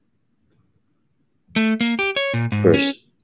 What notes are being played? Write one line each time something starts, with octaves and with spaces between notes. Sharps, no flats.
A3
A#3
G4
C#5
A#2
G#2
C#4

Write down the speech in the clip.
Verse